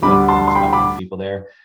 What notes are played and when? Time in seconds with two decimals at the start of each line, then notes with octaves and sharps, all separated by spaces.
0.02 D2 D3 G3 B5 D6
0.28 A5 C6
0.48 C6
0.55 G5 B5
0.73 B5 D6